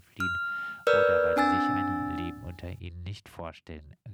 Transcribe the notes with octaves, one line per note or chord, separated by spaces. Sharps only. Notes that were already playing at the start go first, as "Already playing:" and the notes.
F6
A#4 B4 D5 E6 F6 G6
C4 D4 G#5 E6 A6